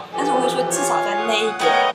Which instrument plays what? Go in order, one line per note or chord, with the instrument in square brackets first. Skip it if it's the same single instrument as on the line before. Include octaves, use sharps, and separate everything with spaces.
[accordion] E3 F3 G4 [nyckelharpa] A4 [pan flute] G#5
[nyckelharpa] F4 C#5
[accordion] F#5 D#6
[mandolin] A3 B3 A#4 [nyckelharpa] C#5 D#5 [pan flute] G5